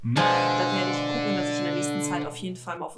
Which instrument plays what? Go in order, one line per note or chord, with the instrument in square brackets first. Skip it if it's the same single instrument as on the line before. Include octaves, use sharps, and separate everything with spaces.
[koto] B2 F3 G#3 [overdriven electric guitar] D3